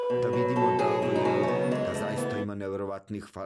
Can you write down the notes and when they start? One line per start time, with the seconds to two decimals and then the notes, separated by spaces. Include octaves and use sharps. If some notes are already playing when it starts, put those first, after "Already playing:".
Already playing: B4
0.10 B2
0.33 F#3
0.56 B2 A4
0.79 F#3 G#4
1.02 B2 E4
1.15 D#4
1.25 F#3 C#4
1.43 A3
1.48 C#3 B3
1.71 E3 G#3
1.94 C#3 A3
2.16 E3 B3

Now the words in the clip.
da vidimo da, ovaj, da zaista ima nevjerovatnih